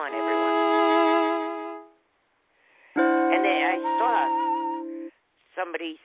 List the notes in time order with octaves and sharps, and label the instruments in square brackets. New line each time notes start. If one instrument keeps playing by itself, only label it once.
[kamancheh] E4 G#4
[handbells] D4 E4 C5 [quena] F#5
[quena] A#5